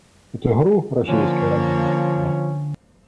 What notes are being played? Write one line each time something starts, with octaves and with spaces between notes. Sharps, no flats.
D3 F3 A#3 C#4 D4 C#5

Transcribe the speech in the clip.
это гру расійская радзіма ну.